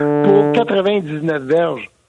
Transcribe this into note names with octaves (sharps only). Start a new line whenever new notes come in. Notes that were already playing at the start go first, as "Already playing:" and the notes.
Already playing: D3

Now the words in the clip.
pour 99 verges.